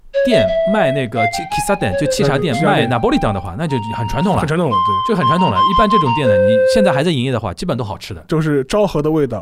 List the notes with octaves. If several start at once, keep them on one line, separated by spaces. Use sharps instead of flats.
C#5
E5
E5
F5
G5
G#5
G#5
G5
C#5
C5
G#4
G#4
F5
G5
A#5
C6
C6
A#5
C6
C6
C6
A#5
C5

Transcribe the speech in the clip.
店卖那个 k i s a 店，就沏茶店。卖沏茶店 Napolitan 的话，那就很传统了。很，传统了，对，就很传统了。一般这种店呢，你现在还在营业的话，基本都好吃的，就是昭和的味道。